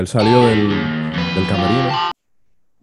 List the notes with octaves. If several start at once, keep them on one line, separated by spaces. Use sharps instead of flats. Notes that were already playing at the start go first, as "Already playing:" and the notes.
F#5 A5
E4 G#4
D#2
F2 B4
F4 G4
A5 C6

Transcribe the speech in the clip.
él salió del, del camerino,